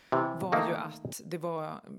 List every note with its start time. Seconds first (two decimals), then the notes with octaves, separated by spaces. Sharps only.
0.12 C3 E3
0.52 D#3 A3 A#3 D#4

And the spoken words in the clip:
var ju att det var